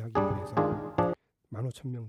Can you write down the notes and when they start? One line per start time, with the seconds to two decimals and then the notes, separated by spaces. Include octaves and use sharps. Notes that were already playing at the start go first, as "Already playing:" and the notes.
0.15 G3 D4 G#4
0.57 D#3 G#3 D4 F4 G#4
0.98 F3 D4 G#4